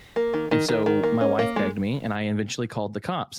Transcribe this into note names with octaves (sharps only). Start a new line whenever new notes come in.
A#3
D#3
D#3
D#3
D#3
A#3
C#4
A#3
G#3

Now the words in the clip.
And so my wife begged me, and I eventually called the cops.